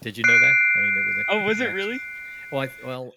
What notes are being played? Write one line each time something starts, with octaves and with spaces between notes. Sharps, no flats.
F#6 C7 D7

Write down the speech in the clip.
Did you know that? I mean, it was. Oh, was it really? Well, I, well,